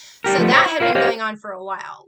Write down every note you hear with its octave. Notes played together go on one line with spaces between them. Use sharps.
G3 G4 A#4
F3 G3 A3 B3
C5 C#5 G5 A#5 B5
E4
E4 F4 A#4 F5
G4 C5 C#5 D#5 F5